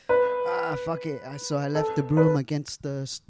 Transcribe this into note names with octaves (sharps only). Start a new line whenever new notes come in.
B4
A4
B4